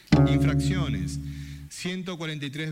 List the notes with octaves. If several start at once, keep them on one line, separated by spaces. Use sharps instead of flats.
D2 C#3